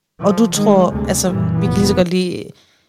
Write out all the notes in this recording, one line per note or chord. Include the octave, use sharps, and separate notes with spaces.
F3
D#3 G#3
D2 C3 G#3
F#2 A#2 E3 G3
F1 B3